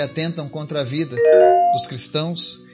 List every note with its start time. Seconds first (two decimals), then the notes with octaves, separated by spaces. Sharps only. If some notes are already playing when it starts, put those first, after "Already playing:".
1.17 A#4
1.25 D#5
1.33 F#4
1.40 F5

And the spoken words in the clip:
atentam contra a vida dos cristãos.